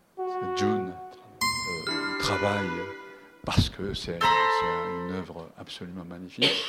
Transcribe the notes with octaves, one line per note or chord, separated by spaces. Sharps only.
F#4
C6
D4 E4 G4 F6 C7
B4
A4 C5 A#5 B5